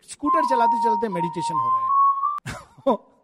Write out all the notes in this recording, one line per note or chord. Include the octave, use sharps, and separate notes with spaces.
C6
B5
A#5
B5
A#5
C6
C6
C#6
C#6
D6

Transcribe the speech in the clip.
scooter चलाते चलाते मेडिटेशन हो रहा है।